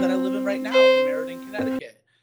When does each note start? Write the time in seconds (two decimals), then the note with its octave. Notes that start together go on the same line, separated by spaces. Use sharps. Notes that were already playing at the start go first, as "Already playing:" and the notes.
Already playing: C4
0.72 C5
1.59 C4